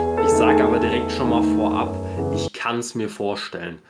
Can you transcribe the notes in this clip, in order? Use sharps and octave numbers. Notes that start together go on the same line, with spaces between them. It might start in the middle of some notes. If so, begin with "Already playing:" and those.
Already playing: E2 G#4 G#5
A4 A5
D#3 A3 D#4
G#4 G#5
E2
D#3 A3 D#4
F#2
C#3 E3 B3